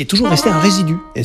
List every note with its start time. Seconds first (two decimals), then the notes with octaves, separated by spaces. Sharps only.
0.24 D4
0.30 F4
0.36 C#4
0.42 D#4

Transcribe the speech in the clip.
est toujours resté un résidu. Et